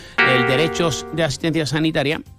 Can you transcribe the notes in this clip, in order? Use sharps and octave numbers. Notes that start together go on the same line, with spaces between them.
A#3 F#4 G4